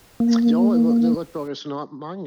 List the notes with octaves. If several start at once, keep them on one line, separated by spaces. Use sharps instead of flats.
A#3